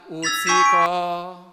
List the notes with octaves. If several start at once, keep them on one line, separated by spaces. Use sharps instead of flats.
E6 G#6 A6 B6 F7
G#5 C#6 E6 G6 B6 E7
D7